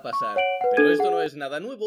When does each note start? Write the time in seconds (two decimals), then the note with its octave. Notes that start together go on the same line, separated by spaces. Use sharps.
0.13 C#6
0.36 C#5 F#5 D7 F#7
0.61 B4 F#5
0.77 D4 A4 G#6 D#7
0.99 G#4 F#5